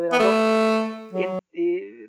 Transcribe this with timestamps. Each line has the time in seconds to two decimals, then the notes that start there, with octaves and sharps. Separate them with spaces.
0.13 B3
0.20 A3
1.13 F#3